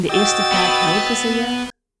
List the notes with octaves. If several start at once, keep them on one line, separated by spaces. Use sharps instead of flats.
F#4 D#5 G5 E6 A6
B3 B4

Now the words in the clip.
de eerste vraag helpen ze je.